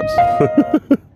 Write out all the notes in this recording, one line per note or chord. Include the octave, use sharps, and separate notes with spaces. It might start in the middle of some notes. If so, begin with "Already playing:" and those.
Already playing: D#5
F5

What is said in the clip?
uns.